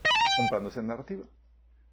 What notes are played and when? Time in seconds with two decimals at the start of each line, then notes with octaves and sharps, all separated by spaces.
0.05 D#5
0.11 B5
0.16 A5
0.21 A#5
0.26 G5